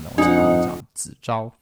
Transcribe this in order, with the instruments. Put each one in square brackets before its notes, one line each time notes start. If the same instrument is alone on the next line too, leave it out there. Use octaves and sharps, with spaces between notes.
[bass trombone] F2 [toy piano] D4 [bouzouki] D#4 F#5